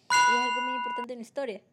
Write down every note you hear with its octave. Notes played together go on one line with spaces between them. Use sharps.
B5 F#6 C7 F7